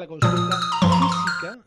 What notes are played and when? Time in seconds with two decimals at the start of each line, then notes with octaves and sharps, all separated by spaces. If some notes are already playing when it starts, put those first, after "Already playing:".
0.22 A#2 F3 D#6
0.37 D#6
0.52 D#6
0.62 D#6
0.72 A#5
0.82 G2 F3 C6
0.92 A#5
1.02 C6
1.12 D#6
1.27 F6